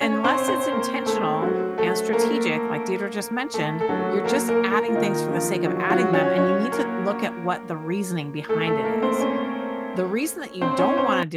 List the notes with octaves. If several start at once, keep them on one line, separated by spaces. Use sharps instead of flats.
C#4 C#5
C4 C5
C4 C5
A#3 A#4
A3 A4
F#3 F#4
A3 A4
A#3 A#4
A3 A4
A4
F#3 F#4
A#3 A#4
A#3 A#4
A#3 A#4
F4
D#3 D#4
F3 F4
F#3 F#4
F4
F#3 F#4
C#4 C#5
C#4 C#5
A#3 A#4
A3 A4
A3 A4
A#3 A#4
C4 C5
C#4 C#5
C4 C5
C#4 C#5
C4 C5